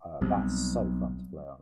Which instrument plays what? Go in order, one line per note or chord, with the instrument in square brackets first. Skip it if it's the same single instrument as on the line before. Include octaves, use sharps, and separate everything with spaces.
[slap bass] B1 [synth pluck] F#3 G3 C4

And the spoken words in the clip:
uh, that's so fun to play on.